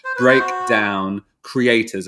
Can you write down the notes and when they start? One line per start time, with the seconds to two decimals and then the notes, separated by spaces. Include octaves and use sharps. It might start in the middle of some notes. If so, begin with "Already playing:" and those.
0.05 C5
0.16 B4
0.28 C5
0.39 F#4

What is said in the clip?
break down creators.